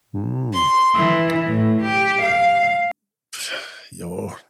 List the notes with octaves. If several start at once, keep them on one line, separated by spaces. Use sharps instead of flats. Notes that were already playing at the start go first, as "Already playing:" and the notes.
C6
E3
A2
G4
F5